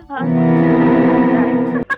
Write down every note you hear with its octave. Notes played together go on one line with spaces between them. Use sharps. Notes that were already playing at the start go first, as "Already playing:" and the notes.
C3 E3 F3 B3 A#4